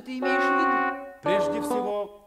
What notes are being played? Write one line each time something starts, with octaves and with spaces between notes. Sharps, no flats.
C4 C#4 F#4
E2 D4
B3